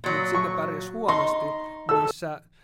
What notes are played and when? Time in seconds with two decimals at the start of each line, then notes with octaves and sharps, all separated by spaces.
0.04 A#2 F#3
0.35 C#6
1.08 D#4 C6
1.89 A4 E6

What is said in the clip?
mutta sinne pärjäs huonosti niissä,